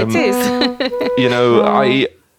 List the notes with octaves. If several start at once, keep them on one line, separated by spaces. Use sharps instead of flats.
B3
B4
G#3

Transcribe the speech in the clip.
um, it is. you know, I